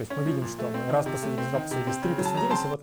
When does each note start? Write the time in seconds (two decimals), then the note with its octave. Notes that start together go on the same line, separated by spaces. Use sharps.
0.10 C#4
0.26 F3
0.42 A#2
0.59 A3
0.74 C4
0.90 D#3
1.06 C3
1.22 A3
1.38 C4
1.55 D#3
1.71 C3
1.87 C4
2.02 C#3
2.18 F#3
2.25 A5
2.35 C#3 A#5
2.50 C4 A5 C6